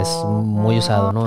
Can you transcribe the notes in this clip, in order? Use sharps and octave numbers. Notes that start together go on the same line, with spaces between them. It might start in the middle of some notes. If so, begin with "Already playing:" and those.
Already playing: E3
F3
A3